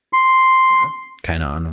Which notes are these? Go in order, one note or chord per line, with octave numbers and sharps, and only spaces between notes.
C6